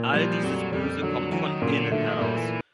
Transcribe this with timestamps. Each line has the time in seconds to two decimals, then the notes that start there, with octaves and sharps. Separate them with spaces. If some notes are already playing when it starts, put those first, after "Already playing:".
Already playing: A#2
0.13 F3 G3
0.43 F2 F#3
0.73 F2 G3
1.02 D3 F#3
1.32 E3 F#3
1.46 D#3
1.62 A#2 C#3
1.77 D3
1.91 D3 A3
2.06 D#3
2.21 A#2 G3
2.36 E3